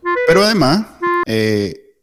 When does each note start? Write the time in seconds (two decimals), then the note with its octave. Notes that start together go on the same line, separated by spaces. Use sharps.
0.05 F4
0.16 B4
0.27 B4
1.02 F4